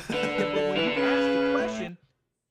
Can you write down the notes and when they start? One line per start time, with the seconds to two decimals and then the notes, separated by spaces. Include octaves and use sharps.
0.13 D3 B4
0.34 B4
0.55 A4
0.75 E3 B4
0.87 D3
0.96 C#3 B4
1.60 A2